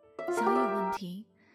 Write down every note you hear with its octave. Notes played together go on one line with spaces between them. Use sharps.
E5
F4
A#4
G4
E5